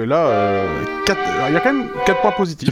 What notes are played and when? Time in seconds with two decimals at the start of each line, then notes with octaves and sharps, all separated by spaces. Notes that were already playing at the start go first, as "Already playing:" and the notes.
0.24 G4 D5 F5
0.63 A#3 D#4
1.14 F#5
1.94 B4 C5 F#5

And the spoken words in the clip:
là, euh, quatre- euh, il y a quand même 4 points positifs.